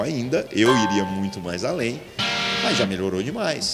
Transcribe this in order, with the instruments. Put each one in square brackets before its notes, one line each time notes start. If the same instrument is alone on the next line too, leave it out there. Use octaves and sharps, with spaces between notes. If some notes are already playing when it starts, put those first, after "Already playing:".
[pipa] G3 C#5 C6 [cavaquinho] G5 A5
[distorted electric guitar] G3 A#3